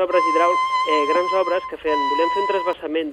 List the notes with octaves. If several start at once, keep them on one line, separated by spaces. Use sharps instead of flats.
C6
B5